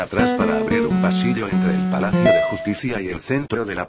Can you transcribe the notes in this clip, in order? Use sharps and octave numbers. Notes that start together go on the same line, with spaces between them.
B3
A3
A#3
F#3
F#3
F3
E5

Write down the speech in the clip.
atrás para abrir un pasillo entre el Palacio de Justicia y el centro de la